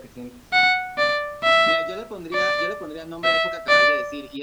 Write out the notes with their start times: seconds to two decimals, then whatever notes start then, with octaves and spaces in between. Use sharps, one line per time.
0.53 F#5
0.98 D5
1.43 E5
2.33 D5
3.24 E5
3.69 D5